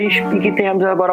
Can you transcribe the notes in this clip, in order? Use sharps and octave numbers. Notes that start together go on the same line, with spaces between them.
F#3 A3 D4 F#4 A#4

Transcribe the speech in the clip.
gente e que tenhamos agora